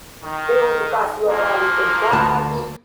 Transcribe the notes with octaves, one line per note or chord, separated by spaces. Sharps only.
D#3
G#2 F3 A#3
D2 A5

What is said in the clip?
Tem outro caçula mora ali, tem 4.